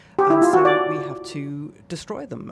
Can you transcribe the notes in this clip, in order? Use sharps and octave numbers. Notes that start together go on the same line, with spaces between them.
G4
E4
F4
F#4
D5